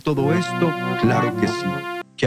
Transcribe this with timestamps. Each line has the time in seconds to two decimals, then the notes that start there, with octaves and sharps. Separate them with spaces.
0.14 A2 F3 F4
0.42 B2 F#3
0.71 B2 F#3
0.98 C#3 F#3 D4 F#4
1.27 A2 F#3 F4
1.55 C#3 F3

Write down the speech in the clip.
todo esto? Claro que sí. ¿Qué